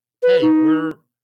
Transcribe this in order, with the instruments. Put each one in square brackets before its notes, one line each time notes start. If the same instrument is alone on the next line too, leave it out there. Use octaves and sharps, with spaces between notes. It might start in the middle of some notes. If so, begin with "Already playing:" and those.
[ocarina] B4
D#4